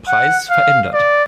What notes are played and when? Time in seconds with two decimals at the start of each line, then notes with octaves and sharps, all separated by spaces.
0.08 F#5
0.51 F5
0.94 D5